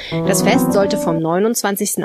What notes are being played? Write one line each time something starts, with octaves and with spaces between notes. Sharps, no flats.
E3
F#3
B3
C4
D4
D4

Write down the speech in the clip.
Das Fest sollte vom 29.